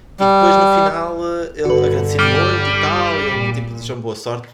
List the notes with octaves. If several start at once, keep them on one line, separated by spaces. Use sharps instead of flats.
G3
G1 D3 F#4 B4
G3 D6 F6
A#2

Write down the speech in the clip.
e depois no final eh, ele agradeceu-lhe muito e tal, ele tipo desejou-me boa sorte,